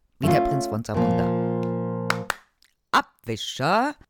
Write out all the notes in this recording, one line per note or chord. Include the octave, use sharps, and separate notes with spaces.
A3 C#4 F4
A#2 F3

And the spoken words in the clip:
Wie der Prinz von Zamunda. Abwischer,